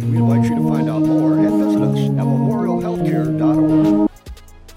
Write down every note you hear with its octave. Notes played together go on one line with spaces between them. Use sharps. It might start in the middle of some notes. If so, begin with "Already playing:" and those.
Already playing: A#2
A#3
D#3
D#4
G#3
C#3
A#3
F3
D#3
D#4
G#3